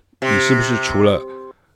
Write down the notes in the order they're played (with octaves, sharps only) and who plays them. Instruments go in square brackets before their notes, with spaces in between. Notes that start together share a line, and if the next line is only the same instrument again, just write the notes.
[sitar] C3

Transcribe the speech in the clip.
你是不是除了